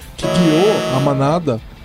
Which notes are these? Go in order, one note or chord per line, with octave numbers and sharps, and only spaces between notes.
D#3 E3 F#3 A3 E4 C#5 D#5